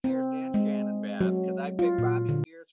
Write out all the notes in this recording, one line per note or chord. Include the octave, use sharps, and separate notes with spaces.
C4
G#3
F#3
F4
A#2
D3